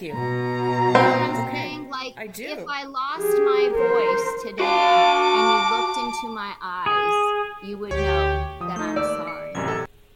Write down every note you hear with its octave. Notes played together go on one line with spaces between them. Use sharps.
B2 A#5
C4
G4 G#4
A#4 C5
F#4 F5 A5 D6
G#4
D2 G4 C#5
F3 D#6
A3 D#4 G6
D#2 D5 E6
C#7
A1 F#2 C3 G#6
C3 A4